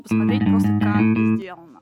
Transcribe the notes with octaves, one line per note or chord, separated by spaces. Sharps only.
A2
G#2
G#2
G2
G#2
G#2
G#2
A2
A2